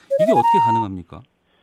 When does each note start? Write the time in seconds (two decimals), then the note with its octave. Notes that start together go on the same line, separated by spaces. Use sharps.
0.11 C#5
0.19 D#5
0.27 E5
0.35 G#5
0.43 A#5